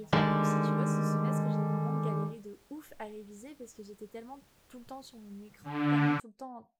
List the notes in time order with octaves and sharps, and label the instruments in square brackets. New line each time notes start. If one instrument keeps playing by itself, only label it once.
[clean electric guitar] D3 D#3 G3 G#3
[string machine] D3